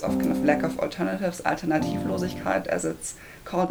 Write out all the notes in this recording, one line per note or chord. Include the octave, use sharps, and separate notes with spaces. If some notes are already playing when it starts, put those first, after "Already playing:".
C2 C3 G3 C4 G4
G1 F2 C3 F3 D4